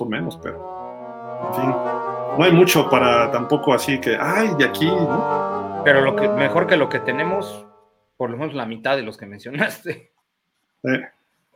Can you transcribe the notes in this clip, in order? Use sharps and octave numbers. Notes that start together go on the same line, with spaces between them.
E3
E2
F#3
B2
A#3
B2
F#3 F4
E4
B2 F4
A#3 F#4
B2 G4
C#3 G4
A#3
G4
F#3
G#4
F2
C#3
A#3
F#3
F2
D3
A#3
G3
G2
D3 A4
A#3 A#4
G3 A4
G2 G#4
E3 G4
G#2 G#4
G#3 A4
G#2 A#4
A#4
E3 A4
G#2
G#3
G#2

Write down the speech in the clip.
o menos, pero en fin, no hay mucho para tampoco así que, ay, de aquí, ¿no? Pero lo que, mejor que lo que tenemos, por lo menos la mitad de los que mencionaste.